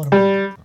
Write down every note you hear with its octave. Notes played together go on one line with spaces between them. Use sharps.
G3